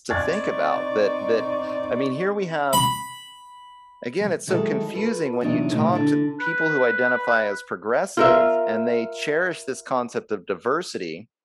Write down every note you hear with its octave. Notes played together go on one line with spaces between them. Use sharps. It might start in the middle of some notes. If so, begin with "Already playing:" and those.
C4 D#4 D5 C#6 F#6 G#6 A6
B5
D#3 F#3 G#3 E4 A4
F4 F#4 A4 B4
E2 C3 F#3 D4 D#4
A2 C3 D#3
D3 D4
B4
F4 A#4 E5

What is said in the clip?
to think about that that i mean here we have again it's so confusing when you talk to people who identify as progressive and they cherish this concept of diversity